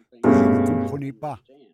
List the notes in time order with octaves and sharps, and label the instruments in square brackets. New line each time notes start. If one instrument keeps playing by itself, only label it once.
[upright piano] G2 B2 G#3 A3 C#4 G4